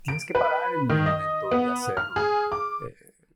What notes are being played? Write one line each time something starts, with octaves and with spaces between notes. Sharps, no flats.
D7
B4
D#3
D#5
B3
F6
G#4
D6